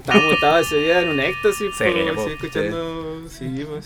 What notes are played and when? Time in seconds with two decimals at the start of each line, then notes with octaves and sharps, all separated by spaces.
0.10 D6 A6 A#6 D#7 F7 G7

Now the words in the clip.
Tamu estaba ese día en un éxtasis, Sí, pues, po, sí, escuchando, sí, pues.